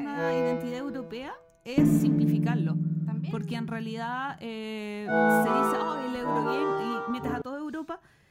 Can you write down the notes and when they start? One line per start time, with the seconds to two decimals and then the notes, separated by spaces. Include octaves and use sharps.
0.14 E3
1.78 D#3 F3 A3 D4
5.07 E3 A3 F#5
5.46 A3 G4 A4 B4
5.65 A#5
6.23 D#3 D4 E4
6.45 G4 A#4
7.19 F2 D3